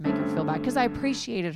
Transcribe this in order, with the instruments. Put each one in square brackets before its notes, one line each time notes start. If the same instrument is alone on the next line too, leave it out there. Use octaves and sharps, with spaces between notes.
[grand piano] G2 D3 A3 C4 C#4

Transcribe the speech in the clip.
make her feel bad because I appreciated